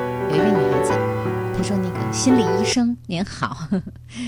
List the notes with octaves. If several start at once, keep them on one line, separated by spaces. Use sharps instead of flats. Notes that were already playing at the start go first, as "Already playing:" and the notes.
Already playing: B2 G3 G4 B4 C#5
G3
G4
D4 F#4
G3 G4 B4
A4 C#5
A2 G4 B4
F#3
F#3
A2
G3 F#4 A4
G4 B4